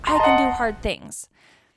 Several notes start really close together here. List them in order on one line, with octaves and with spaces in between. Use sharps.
C6 A#5 A5 D#5 F#5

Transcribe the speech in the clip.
I can do hard things.